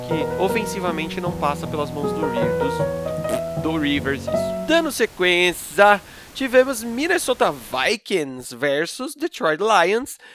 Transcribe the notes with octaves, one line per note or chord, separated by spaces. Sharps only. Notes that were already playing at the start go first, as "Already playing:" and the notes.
Already playing: B2
E2 A#4
A#4
B4
F#3 A#4
F#3
E2
B2
F#3 G#4
A#4
C#5
E2 B4
A#4
E2 C#5
D#5
E2
D#5
E5
E2
F#1
D#5
F#3 E5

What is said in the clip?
que ofensivamente não passa pelas mãos do, dos, do Rivers isso. Dando sequência, tivemos Minnesota Vikings versus Detroit Lions,